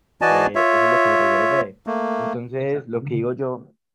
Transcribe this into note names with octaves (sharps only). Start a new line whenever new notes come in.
E3 F#4 D5 D#5 G#5 A5
F4 C#5 E5
A3 A#3